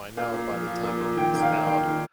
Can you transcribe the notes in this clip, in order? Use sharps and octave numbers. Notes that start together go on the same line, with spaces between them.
A#2 F5
A#2
F3
F3
A#2
A#2
D#3 G5
D#3 G5
F5
D#3
D#3 G5
D#3